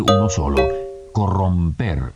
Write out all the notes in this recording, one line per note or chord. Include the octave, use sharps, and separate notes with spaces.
A#4 C#5 F5 D#6
G4 C#5 F5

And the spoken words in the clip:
uno solo, corromper